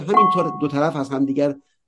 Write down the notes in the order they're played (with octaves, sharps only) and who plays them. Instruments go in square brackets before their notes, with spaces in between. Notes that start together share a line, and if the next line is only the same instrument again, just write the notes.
[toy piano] F#5 C#6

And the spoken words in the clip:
همین دو طرف از همدیگر